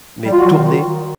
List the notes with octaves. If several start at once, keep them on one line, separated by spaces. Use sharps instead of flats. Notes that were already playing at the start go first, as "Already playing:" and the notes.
G3
F4
F#4
F#3
D#3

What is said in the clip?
mais tournée